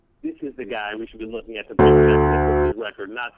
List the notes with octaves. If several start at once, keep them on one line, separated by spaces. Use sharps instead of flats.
D2 A4